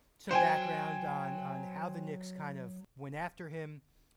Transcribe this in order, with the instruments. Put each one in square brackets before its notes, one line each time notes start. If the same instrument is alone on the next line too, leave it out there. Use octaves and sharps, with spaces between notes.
[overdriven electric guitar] F#3 [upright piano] C5 G5 G#5